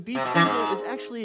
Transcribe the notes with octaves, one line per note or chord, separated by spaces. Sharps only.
C3
B2
E3
G#2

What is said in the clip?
be single is actually